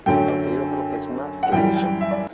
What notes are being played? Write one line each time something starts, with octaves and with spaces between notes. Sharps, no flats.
F#2 D3 F#3 A3 G5
F#5
F#2 E3 G3 G5
G5
E5
D5